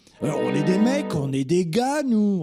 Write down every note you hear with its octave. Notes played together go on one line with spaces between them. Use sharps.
G3 B3 D#4 A4